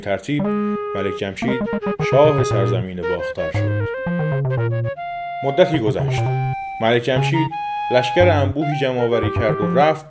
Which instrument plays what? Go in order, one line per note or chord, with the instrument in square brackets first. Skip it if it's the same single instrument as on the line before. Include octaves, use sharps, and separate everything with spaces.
[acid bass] G3
[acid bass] G#3 [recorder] G#4
[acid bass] A#3
[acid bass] G#3 [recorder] A#4
[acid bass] G#3
[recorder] A#4
[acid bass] G#3
[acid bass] G3 [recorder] G#4
[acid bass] D#3 [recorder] G#4
[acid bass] C#3
C3
A#2
A#2
[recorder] A#4
C5
C#5
[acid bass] G#2 [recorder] C#5
[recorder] C5
A#4
C5
[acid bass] F3
D#3
C#3
C3
[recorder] C5
[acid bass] A#2 [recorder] A#4
[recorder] C#5
C#5
F5
[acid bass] C#3
C3
C#3
C3
[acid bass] A#2 [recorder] G5
[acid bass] C3
[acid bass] C#3 [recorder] G#5
[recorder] A#5
G#5
[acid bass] G2
[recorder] F5
G5
A#4
G4
[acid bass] G#2
G2
D#3
F3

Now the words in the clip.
ترتیب ملک جمشید شاه سرزمین باختر شد. مدتی گذشت. ملک جمشید لشکر انبوهی جمع کرد و رفت